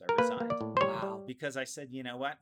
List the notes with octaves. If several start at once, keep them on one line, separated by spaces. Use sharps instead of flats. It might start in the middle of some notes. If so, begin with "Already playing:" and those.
A#4
A#3 B4
A#3
D5
A2
C5
G3 C#5
G3